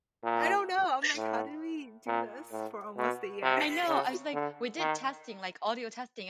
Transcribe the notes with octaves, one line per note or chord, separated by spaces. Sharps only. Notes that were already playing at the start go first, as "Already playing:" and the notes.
A#2
A2
A#2
A2
B2
C3
C#3
D3
D#3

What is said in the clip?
I don't know. I'm like, how did we do this for almost a year? I know. I was like, we did testing, like audio testing.